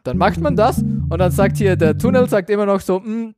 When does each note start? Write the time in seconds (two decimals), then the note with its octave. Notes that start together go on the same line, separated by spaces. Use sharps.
0.13 E2 F#3
0.25 F3
0.34 E2 E3
0.49 D#3 F3
0.56 C#3
0.77 C#3 G#3 A#3
0.99 E2
1.20 C#3
1.41 D3 A3 B3
1.62 G2
1.83 D3 G3 A3
2.04 G2 F#3 G#3